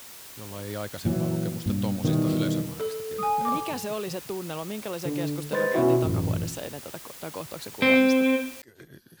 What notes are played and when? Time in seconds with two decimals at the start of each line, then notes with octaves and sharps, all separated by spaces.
1.05 A#2 E3 F#3
1.66 G2 A#2
2.04 B2 D#3 E3 G3
2.80 A4
3.18 G#5 D#6
3.45 D6
5.05 D3
5.52 G#3 B4 C5 A6
5.75 B2 C#4 E4 F#4
6.02 A1 F#2 A#2
7.82 C4